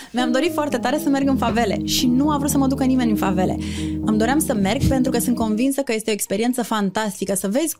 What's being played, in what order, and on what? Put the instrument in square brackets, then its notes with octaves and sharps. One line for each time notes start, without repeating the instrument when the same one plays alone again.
[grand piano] D#4
A2
G#3
E3
E1
E1
D#3
E2
D#2
D#2
A3
D#3
E1
E1
D#3
D#2
F#3
F#1
D#3
F#2
D#4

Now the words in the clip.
Mi-am dorit foarte tare să merg în favele și nu a vrut să mă ducă nimeni în favele. Îmi doream să merg pentru că sunt convinsă că este o experiență fantastică, să vezi